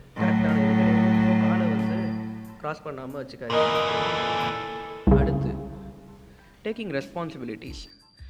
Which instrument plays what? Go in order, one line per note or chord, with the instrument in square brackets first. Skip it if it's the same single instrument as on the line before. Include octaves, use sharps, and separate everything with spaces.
[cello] A2 F#3
[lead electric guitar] A#2 E3 [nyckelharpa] A#4 D#5
[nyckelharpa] A4
[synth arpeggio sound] C2 C#3